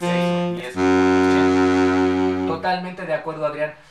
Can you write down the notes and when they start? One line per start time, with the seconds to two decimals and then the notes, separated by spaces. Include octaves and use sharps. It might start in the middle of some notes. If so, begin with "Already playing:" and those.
0.01 F3
0.76 F#2